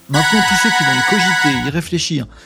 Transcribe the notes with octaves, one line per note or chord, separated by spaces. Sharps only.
F#5 A#5 B5 F#6 G#6 B6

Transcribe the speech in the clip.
Maintenant, tous ceux qui vont y cogiter, y réfléchir,